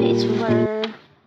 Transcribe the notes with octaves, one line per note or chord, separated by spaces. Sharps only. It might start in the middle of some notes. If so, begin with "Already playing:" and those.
Already playing: A#2 G3 A#4
A#2 G3